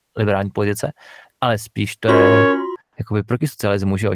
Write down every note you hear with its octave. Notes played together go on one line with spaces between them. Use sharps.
C#4 F4 F#4 A#4 C#5 C6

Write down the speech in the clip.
liberální politice, ale spíš to je jakoby proti socialismu, že, jo?